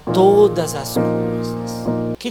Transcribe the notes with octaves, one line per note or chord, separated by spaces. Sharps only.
A#2 F3 A#3 D#4
A#2 F3 A#3 D#4
A#2 F3 A#3 D#4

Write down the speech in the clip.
todas as coisas. Que